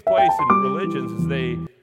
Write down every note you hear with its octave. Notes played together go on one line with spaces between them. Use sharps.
E5
G5
A5
C6
G3 D6
E3
E2